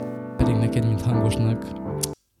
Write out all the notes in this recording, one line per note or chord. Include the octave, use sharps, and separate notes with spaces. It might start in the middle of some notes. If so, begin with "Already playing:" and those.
Already playing: B2 A3 D4
C2 C3 E3 A3 D4
C2 C3 E3 A3 D4
D2 D3 G3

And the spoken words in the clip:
Pedig neked, mint hangosnak,